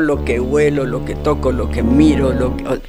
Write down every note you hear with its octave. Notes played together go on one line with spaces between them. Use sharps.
D2
F3 A#3 C#4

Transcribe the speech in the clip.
Lo que huelo, lo que toco, lo que miro, lo que,